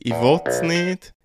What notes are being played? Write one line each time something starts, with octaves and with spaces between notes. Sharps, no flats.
E2
B1
C5